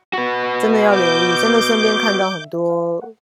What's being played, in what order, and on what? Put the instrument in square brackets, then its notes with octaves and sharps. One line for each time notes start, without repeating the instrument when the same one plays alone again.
[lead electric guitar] F#4 B4
[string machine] D6 G6